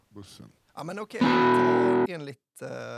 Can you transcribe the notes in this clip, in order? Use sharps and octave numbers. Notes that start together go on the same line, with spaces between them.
B3 E4 F#4